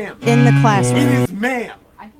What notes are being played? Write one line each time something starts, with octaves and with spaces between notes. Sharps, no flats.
C#3
B2